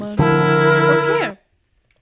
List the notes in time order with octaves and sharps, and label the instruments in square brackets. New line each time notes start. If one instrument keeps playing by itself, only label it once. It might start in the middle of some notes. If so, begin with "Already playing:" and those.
[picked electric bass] D3 F3 [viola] E4 [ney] A#4